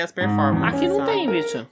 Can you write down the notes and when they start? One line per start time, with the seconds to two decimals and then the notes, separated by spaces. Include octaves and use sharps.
0.21 G#2
0.53 E2
0.73 C#4
1.08 A#5
1.28 A#4